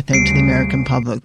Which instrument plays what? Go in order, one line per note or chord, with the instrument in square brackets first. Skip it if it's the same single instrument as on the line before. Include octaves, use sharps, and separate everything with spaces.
[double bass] D2 C#3 [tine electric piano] G3 [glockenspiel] C7 D7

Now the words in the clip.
think, to the American public